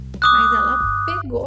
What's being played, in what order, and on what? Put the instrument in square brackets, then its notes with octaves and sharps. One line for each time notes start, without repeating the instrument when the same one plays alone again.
[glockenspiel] D6 D#6 F#6